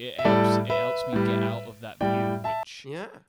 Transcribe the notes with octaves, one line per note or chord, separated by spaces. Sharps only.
E5
A2 G3 A4 D5
B4 E5
A2 G3
A2 G3 D5 G5
E5 A5